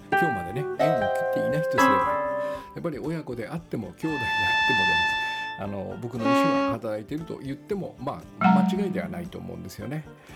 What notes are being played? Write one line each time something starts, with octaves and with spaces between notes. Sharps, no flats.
G4 G5
F#4
C5 D#5 E5 F#5
G5
C4 C#4 G#4 B5 E6 G#6
D5
A5
C#4
F#3 G#3 F#5 A#5